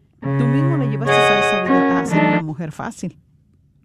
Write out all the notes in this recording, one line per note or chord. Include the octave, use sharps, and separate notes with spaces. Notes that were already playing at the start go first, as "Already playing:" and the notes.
C#3
G#4 C#5 D#5 F#5 D#6
C#4 F#4 A#4
E3 A3 D4 D#4